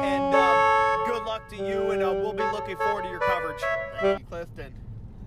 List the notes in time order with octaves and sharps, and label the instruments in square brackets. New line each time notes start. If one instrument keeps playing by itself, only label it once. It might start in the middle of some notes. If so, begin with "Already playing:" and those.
Already playing: [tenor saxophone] C#4
[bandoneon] A4 C#5
[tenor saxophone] G3
[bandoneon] A4 C#5
A4 C#5
B4 D5
C#5 E5
E5
[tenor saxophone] G3